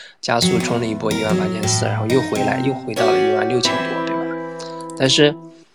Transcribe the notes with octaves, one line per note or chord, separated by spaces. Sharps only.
F#3
E2
A#4
F#3
A2
D#4
C3
C#4 F#4 G4 D5
E3 C4 E4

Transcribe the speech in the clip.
加速冲了一波一万八千四，然后又回来又回到了一万六千多，对吧？但是